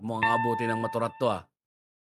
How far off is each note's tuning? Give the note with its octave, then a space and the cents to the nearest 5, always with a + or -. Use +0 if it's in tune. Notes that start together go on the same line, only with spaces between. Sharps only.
A5 +25